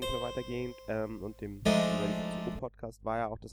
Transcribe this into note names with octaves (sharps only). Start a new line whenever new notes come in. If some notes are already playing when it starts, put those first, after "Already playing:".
C5
F3 G#3 A3 D4 D#4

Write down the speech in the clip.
nicht mehr weitergeht ähm, und dem, dem Radio for SEO Podcast, war ja auch, dass